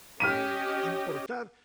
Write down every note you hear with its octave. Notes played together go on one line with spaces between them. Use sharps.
C#4 G4 D#5 F6 B6 D#7